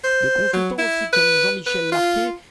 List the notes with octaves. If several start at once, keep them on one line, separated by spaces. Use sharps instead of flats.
C5
F#3
E4
B4
B4
F4